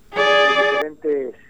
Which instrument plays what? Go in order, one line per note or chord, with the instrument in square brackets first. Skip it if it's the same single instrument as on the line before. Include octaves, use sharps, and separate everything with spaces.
[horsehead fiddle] G#4 D5